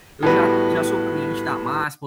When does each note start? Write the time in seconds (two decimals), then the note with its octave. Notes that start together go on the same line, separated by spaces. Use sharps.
0.22 A2 G3 B3 F#4 B4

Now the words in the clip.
eu já, já sou cliente da Máxima,